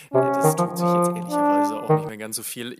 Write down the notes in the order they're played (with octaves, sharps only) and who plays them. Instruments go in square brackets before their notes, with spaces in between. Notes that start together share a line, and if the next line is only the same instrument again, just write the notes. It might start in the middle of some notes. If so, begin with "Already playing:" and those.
[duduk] C3 [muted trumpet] C#4
[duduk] D#3
F3
F3
[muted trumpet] D4
[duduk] D#3